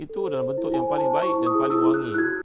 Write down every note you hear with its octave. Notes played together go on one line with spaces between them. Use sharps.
A4
C5
C5
E4
C5 G#5
C5
A5
C5
E4 C#6
E4
D#6
G#4
E4 E6
G#4
F#6
E4
F#6
F#4 G#6